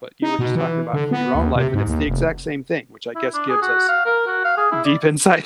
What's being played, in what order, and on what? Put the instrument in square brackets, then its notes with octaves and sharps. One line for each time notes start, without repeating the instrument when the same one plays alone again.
[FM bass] D#4
B2
E3
D3
B3
D#2
C3
G#2
D#2
F1
[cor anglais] E4
D4
G#4
F#4
F5
A#4
F#4
F5
G#4
E4
D5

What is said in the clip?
but you were just talking about for your own life, and it's the exact same thing, which I guess gives us deep insight